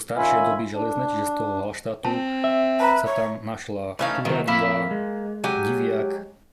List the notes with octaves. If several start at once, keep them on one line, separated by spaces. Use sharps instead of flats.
D#3 C#4 F4 E5 G#5 B5
D4
C4 A5
E5
B4 A5 A#5
C#5
E3 A3 C#4 D#4 E5 F5
B2 D#3 E3 F#3
F2 A#3 E5 B5
G#3
F#3 G4 G#5